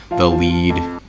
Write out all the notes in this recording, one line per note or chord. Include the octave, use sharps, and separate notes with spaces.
F3 F5
F3
F3
F2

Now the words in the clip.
the lead